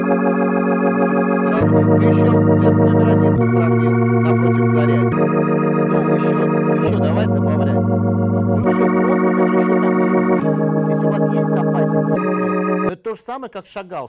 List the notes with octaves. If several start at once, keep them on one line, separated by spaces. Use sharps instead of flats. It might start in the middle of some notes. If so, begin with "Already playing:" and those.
Already playing: F#3 A#3 C#4 G#4
G#2 D#3 F#3 A#3 D#4
A#2 A#3 F#4
D#3 F#3 A#3 D#4 G#4
G#2 F#3 A#3
F#3 A#3 D#4 F#4
D#3 G#3 C#4
F#3 D#4 G#4